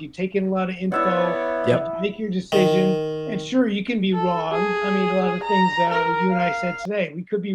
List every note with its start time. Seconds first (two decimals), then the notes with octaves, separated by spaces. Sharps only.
0.92 B3 E4 C#5 D5 E5 F#5
2.52 D#3
4.14 A4
4.52 G#4
5.44 A#5
5.90 A#4
6.32 F5